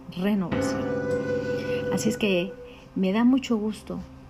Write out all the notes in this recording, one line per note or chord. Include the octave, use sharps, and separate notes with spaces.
D2 G#2 C3 C4 C#4 B4 C5